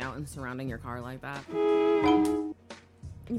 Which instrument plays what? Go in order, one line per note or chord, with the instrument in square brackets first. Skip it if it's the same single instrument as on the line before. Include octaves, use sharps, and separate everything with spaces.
[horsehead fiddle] E4 G#4
[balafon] D#4 F#5 B5